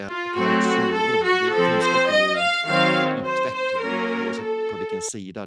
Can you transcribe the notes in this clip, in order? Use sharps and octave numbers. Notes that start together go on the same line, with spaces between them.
F4
F#3 A3 C4 F#4
F#4
A4
F#4
F3 C4 A4
C5
D#5
F5
D#3 F#3 C4 F5
C5
C5
F#3 A#3 C#4 A#4
A4